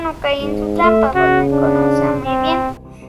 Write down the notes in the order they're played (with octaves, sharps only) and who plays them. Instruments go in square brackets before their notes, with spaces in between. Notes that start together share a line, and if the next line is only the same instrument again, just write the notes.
[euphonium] G#2
[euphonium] A3 [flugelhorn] E5
[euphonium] C#3 [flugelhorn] F#4
[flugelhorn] D4
C4